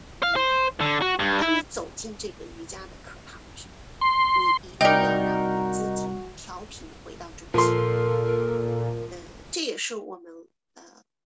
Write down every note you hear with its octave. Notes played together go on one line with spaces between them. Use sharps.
F5
C5
D3
F#4
G2
E4
C6
C2 D#4 F#4 A#4 D5 G5
A#2 F3 A4 A#4 C6